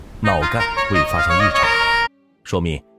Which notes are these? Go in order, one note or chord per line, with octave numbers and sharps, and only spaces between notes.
D#4
F4
A#4
C#5
D#5
F5
C#5
D#5
C#5
A#4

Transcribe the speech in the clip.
脑干未发现异常，说明